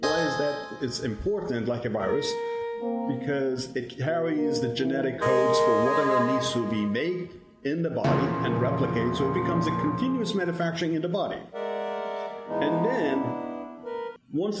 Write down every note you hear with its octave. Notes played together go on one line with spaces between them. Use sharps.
A4 C5 D#5 G#5
A#4
A#3 C4
B2
A#3
E3
G#3 A#4
E2 A#2 C#3 F3
G#3 A#4 D5 E5 F#5
G#2 E3 F3 G#3 B3 D#4
B3 D4 E4
A#4 B4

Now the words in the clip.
Why is that? It's important, like a virus, because it carries the genetic codes for whatever needs to be made in the body and replicate. So it becomes a continuous manufacturing in the body. And then once